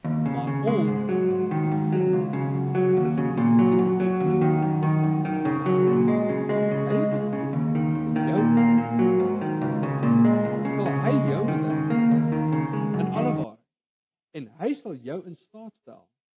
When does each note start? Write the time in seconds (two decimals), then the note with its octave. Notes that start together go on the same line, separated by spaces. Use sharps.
0.05 D#2
0.26 C#3
0.47 C#3
0.67 G#3
0.88 G#2
1.09 F#3
1.30 G#2
1.51 D#3
1.72 G#2
1.93 F#3
2.13 C#2
2.33 C#3
2.54 F#2
2.75 F#3
2.97 D#2
3.18 C#3
3.38 A#2
3.59 F#3
3.79 F#2
4.00 F#3
4.20 D#2
4.41 D#3
4.62 F#2
4.83 D#3
5.04 F#2
5.25 D#3
5.45 C#3
5.66 F#3
5.87 A#2
6.08 G#3
6.29 C#3
6.49 G#3
6.71 C#3
6.91 G#3
7.12 C#2
7.33 C#3
7.53 D#2
7.75 D#3
7.95 D#2
8.16 D#3
8.37 A#2
8.57 A#3
8.78 A#2
8.99 F#3
9.20 G#2
9.41 D#3
9.62 C#2
9.83 C#3
10.03 A#2
10.25 G#3
10.45 C#2
10.65 C#3
10.86 C#3
11.07 G#3
11.28 G#2
11.48 D#3
11.70 C#3
11.90 A#3
12.11 D#2
12.32 D#3
12.53 C#3
12.73 G#3
12.94 F#2
13.16 D#3